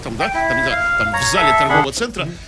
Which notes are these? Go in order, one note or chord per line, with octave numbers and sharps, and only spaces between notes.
G5
E4
F5
C#5 A#5
A4 E5
D4 G#4 F#5 B5